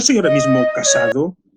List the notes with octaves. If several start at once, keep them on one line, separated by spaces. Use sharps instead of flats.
D#5
D#5
C#5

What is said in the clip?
soy ahora mismo casado,